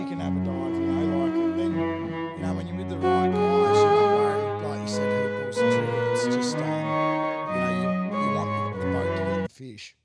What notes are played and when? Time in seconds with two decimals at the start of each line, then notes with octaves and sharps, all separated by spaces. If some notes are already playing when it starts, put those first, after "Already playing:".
Already playing: C#4
0.15 F#2 F#3
0.46 E4
1.74 E3
2.06 E3
2.38 F#2 F#3
2.70 F#2 F#3
3.02 F#4
3.34 G#4
3.66 G#2 G#3
3.97 G#2 G#3
4.94 B4
5.57 A#2 A#3 B4
5.88 B4
6.21 B2 B3
6.52 D#3 D#4
6.85 C#5
7.48 F#2 F#3 D#5
8.12 G#2 G#3 C#5
8.44 C#5
8.76 F#2 F#3 B4
9.08 E3